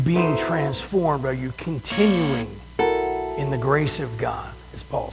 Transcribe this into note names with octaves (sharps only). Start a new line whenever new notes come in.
B3 D#4 E4 F#4 A4 C5 E5
A#3 C#5
E4 F#4 A4 A#4